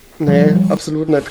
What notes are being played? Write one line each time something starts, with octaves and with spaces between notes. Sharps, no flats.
F3 G3